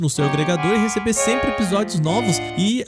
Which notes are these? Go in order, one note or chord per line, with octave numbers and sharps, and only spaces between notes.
F#3 B3 D#4 G4 C#5
F#5 G#5 B5 C6 D6 F6
G#4 C#5 D#5 F5 G5 G#5
F3 A3
A2 D4 F4 D#5 F#5 C6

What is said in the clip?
no seu agregador e receber sempre episódios novos e